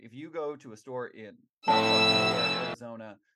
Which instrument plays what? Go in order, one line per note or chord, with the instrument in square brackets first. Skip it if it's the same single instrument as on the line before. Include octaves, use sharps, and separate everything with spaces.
[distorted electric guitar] F2 E5 [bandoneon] A2 [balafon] A5 [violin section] E6